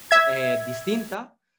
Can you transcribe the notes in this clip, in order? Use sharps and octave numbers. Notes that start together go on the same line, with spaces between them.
E5 G#6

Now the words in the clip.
eh, distinta,